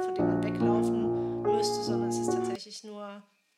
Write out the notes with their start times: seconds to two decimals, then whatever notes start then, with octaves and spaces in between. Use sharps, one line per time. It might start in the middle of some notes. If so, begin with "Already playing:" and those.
Already playing: F#4
0.19 A#1
0.60 A#2
1.03 A#2
1.45 G#4
1.87 A#2
2.28 F#4